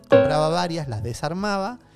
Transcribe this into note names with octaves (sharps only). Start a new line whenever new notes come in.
C4 A#4 B4 C#5